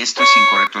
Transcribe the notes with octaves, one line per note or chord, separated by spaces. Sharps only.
C#5